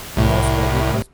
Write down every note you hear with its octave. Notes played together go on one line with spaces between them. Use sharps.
C2 A2